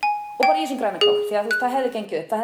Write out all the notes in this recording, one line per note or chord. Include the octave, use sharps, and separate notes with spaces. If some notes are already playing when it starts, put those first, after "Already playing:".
G#5
G5
G#4
F#6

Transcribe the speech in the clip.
og bara í þessum græna kjól því að þú veist, það hefði gengið upp, það